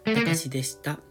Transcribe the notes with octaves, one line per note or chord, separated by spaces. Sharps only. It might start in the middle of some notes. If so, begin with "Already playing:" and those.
A3
A#3
E3